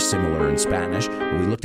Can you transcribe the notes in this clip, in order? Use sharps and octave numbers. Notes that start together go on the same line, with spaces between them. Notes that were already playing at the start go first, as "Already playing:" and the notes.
Already playing: G#3 C4 D#4
G4
G#3
C4
D#4
G4